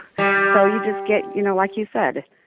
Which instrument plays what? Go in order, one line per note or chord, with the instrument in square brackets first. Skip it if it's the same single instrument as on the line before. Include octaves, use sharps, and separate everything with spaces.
[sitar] G3